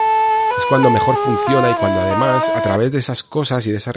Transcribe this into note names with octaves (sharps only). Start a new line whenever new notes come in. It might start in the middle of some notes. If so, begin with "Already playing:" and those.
Already playing: A4
B4
A4
G#4
F4
E4
D#4
E4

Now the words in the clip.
es cuando mejor funciona y cuando además, a través de esas cosas y de esas